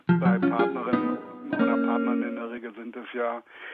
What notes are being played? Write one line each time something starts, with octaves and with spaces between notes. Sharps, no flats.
F3
F#3
C#4 F4
F4 G#4
B3 D#4
D#4
A#3 C#4